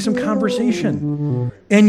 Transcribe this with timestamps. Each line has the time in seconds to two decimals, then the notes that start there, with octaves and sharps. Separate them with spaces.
0.04 C4
0.10 B3
0.23 D4
0.34 C4
0.45 B3
0.58 G#3
0.69 F3
0.82 D3
1.00 D3
1.18 D3
1.30 B2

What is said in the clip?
some conversation. And